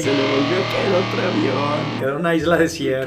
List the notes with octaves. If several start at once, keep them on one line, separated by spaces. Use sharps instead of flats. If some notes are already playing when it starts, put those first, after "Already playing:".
A#2 D#4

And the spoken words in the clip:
se le volvió a caer otro avión. Quedó en una isla desierta.